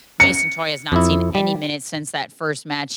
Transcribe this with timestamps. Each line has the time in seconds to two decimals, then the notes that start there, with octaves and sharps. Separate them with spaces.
0.20 C#7
0.92 F2 E4
1.35 G3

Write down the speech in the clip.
Mason Toye has not seen any minutes since that first match.